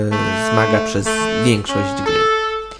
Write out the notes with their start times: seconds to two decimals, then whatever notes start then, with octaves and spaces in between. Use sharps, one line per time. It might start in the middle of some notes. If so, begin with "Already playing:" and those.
0.11 A3
1.05 A3
1.68 C#4
2.06 A4